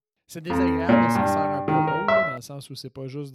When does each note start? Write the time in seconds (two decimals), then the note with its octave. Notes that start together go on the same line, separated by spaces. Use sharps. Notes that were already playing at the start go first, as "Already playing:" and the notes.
0.50 F2
0.89 A#2
1.15 G2
1.68 D#3
1.87 A#4
2.08 E5